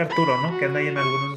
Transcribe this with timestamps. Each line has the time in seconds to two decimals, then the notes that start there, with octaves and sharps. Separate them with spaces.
0.10 B5
0.51 F#4
0.97 C#6